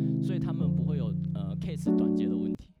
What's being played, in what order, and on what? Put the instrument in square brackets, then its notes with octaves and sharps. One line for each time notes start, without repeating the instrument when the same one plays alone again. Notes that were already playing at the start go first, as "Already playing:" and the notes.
Already playing: [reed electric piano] C3 D#3 G#3 C4 E4
F2 D3 F3
F#3 A3 D4 F#4